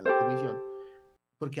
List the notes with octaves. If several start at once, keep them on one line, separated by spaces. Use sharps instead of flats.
G4 A4 C5